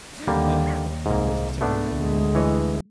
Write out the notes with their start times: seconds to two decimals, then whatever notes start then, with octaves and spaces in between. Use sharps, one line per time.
0.27 D#2 D3 G3 A#3
1.06 C2 G#2 A#3
1.61 G#2 A3 B3 D4
1.94 D2 G#3
2.35 E3 C#5 D#5